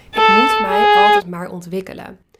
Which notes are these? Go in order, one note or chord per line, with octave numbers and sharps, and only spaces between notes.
A4
G#4